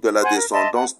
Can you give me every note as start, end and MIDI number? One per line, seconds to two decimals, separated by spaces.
0.22 0.34 72
0.22 0.34 78
0.22 0.34 80
0.36 0.45 70
0.52 0.68 75
0.52 0.68 76
0.52 0.68 81
0.52 0.68 84
0.73 0.84 78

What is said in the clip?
de la descendance